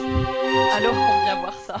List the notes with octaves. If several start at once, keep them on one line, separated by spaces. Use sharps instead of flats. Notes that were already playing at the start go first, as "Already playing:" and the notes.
Already playing: C4 G4
A#5
G#5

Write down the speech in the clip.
Alors qu'on vient voir ça.